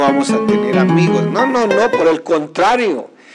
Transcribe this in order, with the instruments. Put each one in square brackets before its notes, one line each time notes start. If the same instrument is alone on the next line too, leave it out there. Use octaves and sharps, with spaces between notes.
[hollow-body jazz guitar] C#4
A3
G#3
F#3
E3
G#3
A#5
C5
B4